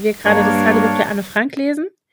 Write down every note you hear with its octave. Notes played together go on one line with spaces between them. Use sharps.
G2 A#3 D4 C#5